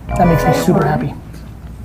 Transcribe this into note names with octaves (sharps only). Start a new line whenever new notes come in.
A#1 C3 G#3 F5 D7
E1 G#3 B4 D5
E3
A#2 G3 F#4 G#4 F5